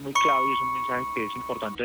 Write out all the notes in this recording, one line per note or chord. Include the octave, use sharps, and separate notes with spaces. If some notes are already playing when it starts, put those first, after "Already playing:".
B5 C#6 C#7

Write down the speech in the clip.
muy clave y es un mensaje que es importante